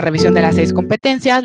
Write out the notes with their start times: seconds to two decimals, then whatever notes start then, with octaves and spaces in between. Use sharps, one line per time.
0.17 F#2 F#3 B3 A4
0.51 F#2 F#3 B3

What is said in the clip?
revisión de las seis competencias